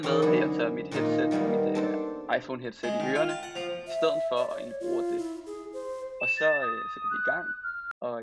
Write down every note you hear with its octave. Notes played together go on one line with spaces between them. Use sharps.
E2 D#3 C4 A#4 C#5 D5
F#2 D3 E4 G#4 D#5 B5
A#2 D#3 G#3 A#3 D#4 F4
D#3 G3 G#3 A#3 B3
D4 A4 C5
G#3
D#3
F4
A5
F#5
F3
E5
D5
C#5
F4
E4
G#4
C5
E7
A6
D#6
F#6
F6